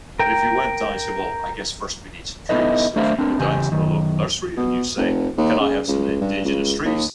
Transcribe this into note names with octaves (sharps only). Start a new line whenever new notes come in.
A#4 G5
B3 D#4 E4 A4 B4 D#5
A3 D4 A#4 C5 E5 F5
C4 D4 A#4
E2 C#3 G4 G#5
F#2 D#3
B2
F1
D#2
C#3
C#2
G2
C#2
D#2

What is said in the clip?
But if you went down and said, well, I guess first we need some trees. So if you go down to the local nursery and you say, can I have some indigenous trees?